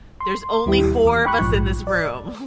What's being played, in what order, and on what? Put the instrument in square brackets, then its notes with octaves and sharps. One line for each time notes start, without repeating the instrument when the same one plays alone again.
[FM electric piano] C6
D#2 G3 E4 G4
E2 D6
G5 B5 C#6 F#6
A#1 G#2 F3
D5